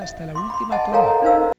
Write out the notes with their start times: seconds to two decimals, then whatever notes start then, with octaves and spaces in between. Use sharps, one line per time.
0.02 E5
0.35 C6 D6
0.50 B5 C6
0.71 D#5 E5 F#5 G#5 A5
0.92 A4 A#4 C#5 F5 G#5 A#5
1.22 D4 D#4 A#4 C5 F5 E6